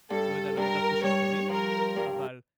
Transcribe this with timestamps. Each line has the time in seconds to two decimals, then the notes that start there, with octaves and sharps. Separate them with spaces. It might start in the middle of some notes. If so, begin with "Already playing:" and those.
0.10 G2 A4
0.57 G2 A#4
1.03 G3 C#5
1.49 F3 A#4
1.96 G2